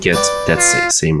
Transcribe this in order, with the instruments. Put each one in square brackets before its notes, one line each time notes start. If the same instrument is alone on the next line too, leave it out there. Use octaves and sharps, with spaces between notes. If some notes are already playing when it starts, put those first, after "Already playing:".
[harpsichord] B4 D5 G5
[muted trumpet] F4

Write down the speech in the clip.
get that same